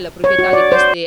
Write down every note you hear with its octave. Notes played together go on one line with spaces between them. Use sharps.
C#5
F#4
D5
C5